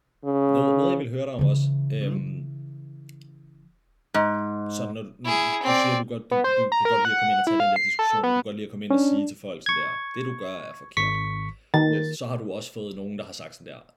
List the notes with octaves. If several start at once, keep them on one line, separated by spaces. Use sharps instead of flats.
C#3
C#3 E3
G#2
E4 G#4
C4 D5
B3
C5
A#5
A#4
F#5
E4
F5
C7
A4
B3
C#4 D4
C#6 G#6
G#1 C#6 B6
D#3 A6